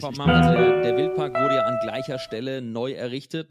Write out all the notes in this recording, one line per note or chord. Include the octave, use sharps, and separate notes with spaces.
E2 F3 B3 F5
F#4 D5
E5